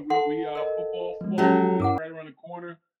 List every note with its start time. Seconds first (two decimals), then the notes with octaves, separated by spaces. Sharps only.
0.10 A4 F#5 C6
0.55 A#4 D#5
1.21 F3 G#3
1.38 F#3 C#4 G4 A4 C#5 E5
1.80 G2 E4 A#4 F#5 D6